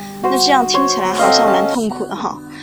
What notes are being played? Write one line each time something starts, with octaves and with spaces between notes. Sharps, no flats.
F#4 C5
C5 C#5
A3 C4 D#5 F5
C#4 A5